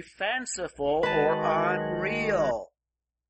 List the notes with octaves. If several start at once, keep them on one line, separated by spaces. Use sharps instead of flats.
D#3 G#3 F#4 B4 A5